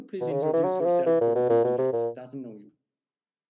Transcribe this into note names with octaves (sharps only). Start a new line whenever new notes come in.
B2
C#3
D#3
E3
F#3
E3
F3
E3
A#2
B2
A#2
B2
C3
A#2